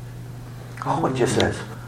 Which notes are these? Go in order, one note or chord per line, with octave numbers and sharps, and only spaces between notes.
C#3
E3
C3
C3
G#2